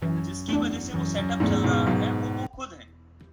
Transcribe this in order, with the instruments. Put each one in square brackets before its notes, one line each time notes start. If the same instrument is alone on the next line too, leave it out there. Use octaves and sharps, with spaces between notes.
[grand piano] F#2 [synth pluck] E3
[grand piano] E2 [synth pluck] A3 D4
[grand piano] F#2 [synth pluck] E3
[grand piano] F#2
[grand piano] E2 G#2 [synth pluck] A3 D4
[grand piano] G#2 B2
[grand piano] G#2 B2 [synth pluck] F#3